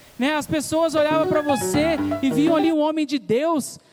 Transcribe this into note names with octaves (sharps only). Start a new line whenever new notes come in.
D5
D3
F#4
G#6
G#5
F#3
D2
G2
E5
D#3
D4
G4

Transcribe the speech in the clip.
né? As pessoas olhavam para você e viam ali um homem de Deus.